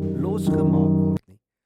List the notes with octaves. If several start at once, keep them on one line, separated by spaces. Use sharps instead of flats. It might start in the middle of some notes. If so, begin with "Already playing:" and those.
Already playing: F#2 D#3 G3
F#2 D#3 G3